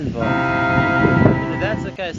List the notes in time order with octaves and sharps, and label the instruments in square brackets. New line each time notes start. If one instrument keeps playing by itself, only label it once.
[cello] C3 E4 [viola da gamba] D#4 [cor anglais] F5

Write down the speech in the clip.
involved, then if that's the case,